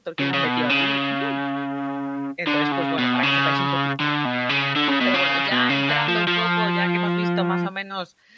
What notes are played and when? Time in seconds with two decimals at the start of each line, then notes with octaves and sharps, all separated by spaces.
0.19 C#3
0.33 C#3
0.45 B2
0.70 C#3
2.47 D3
2.72 C#3
2.98 B2
3.23 C#3
4.00 D3
4.25 B2
4.49 C#3
4.76 D3
4.88 C#3
5.01 B2
5.14 C#3
5.52 B2
5.70 C#3
5.89 D3
6.08 F3
6.27 F3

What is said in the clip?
Tolkien las metió allí y dijo, hmm". entonces, pues bueno, para que sepáis un poquito. Pero bueno, ya entrando un poco, ya que hemos visto más o menos,